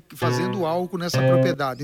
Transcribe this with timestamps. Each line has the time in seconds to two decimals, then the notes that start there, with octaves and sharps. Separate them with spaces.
0.22 B2
1.14 C3